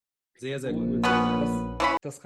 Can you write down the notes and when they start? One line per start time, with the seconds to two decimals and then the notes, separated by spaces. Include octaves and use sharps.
0.70 A#1
1.04 B3 C#4 B4
1.80 E3 C#4 B5